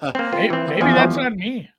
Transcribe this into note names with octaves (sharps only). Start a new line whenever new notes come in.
A#3 C4
F4
E3 C4
E2 F3 G#5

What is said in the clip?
maybe, maybe that's on me.